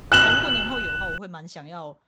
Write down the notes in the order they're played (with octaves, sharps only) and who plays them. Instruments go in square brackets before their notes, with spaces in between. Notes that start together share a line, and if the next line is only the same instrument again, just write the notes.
[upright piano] F#6 E7 F#7